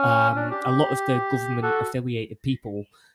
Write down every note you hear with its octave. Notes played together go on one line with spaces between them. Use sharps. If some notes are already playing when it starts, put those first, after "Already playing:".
Already playing: C#4
D4
G4
G4
F#4 A4